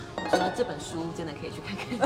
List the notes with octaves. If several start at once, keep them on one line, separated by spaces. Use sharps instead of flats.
A#5
G#4
F#5
A5